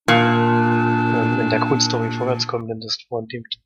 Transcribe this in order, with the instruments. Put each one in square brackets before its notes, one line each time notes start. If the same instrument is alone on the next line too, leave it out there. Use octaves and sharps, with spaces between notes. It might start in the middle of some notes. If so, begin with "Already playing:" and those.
[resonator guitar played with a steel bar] A#2 [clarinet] D4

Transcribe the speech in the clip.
ähm, in der Grundstory vorwärts kommen, denn das war in dem,